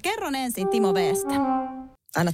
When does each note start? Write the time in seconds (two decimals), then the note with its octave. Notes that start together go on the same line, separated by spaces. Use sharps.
0.59 G4
1.24 C#4
1.42 C4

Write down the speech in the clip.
kerron ensin Timo Vstä. anna